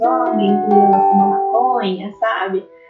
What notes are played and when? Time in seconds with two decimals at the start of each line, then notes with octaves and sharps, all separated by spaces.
0.04 E4 A4 E5
0.26 F#4 F#5
0.34 D4
0.48 F#4 F#5
0.63 A4
0.71 G4 G5
0.93 D4 A5
1.02 G5
1.11 F#5
1.19 G4 A4 G5
1.52 D4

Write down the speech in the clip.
homens, e ela fuma maconha, sabe?